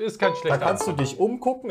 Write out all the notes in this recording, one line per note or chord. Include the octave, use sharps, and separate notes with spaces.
B4
F#3
D#5
A4
C#3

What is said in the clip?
Ist kein Da schlechter kannst du Anfang. dich umgucken.